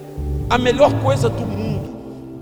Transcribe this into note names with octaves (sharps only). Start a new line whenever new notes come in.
C#2
A1
A3
C#4
A2
C#3
A1
G2
D3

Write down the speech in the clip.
A melhor coisa do mundo